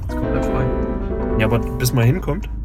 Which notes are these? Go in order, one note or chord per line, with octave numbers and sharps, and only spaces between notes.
B3 D#4
A3 C4
A3 C4
G3 B3
B3
F#3 A3
G3
G3
F#3 A3
G3 B3
F#4 A4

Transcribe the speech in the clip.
Ist komplett frei. Ja, aber bis man hinkommt?